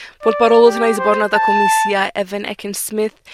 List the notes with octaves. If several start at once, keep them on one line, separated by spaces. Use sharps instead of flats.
D5
G4
C5
A5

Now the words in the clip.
Портпаролот на изборната комисија Евен Екен Смит